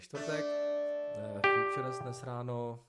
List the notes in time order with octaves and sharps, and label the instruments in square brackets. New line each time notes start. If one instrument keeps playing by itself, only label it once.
[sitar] A3 D4
[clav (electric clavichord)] G4